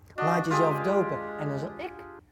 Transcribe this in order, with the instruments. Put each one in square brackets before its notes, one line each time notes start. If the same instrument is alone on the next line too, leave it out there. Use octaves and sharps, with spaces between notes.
[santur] D4 [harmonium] F#4 D#5
[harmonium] G#3 [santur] F4 G4 G#4